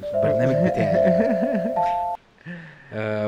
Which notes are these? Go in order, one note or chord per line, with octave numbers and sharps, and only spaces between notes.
D5
C5 E5
C5
C5
D5
F5
E5
D5
C5 E5
F5 A5